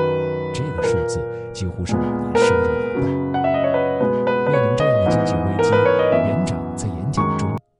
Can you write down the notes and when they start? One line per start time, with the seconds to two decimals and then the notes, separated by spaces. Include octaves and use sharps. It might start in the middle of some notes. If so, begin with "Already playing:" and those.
Already playing: F#2 D#3 F#3 B4
0.78 B4
0.83 A#2 A#3 A#4
1.89 A#2 G#3 B3
2.35 A#4
2.42 B4
2.95 F#2 C#3 F#3
3.34 F#5
3.44 E5
3.54 D#5
3.64 C#5
3.74 B4
4.00 B2 G#3 B3 B4
4.27 B4
4.46 B4
4.53 C#5
4.80 D#5
5.06 G#2 E3 B3
5.59 A#4
5.72 B4
5.85 C#5
5.99 D#5
6.12 F#2 E3 B3 E5
7.17 F#2 D#3 G#3 C#6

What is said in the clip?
这个数字几乎是往年收入的一半。面临这样的经济危机，园长在演讲中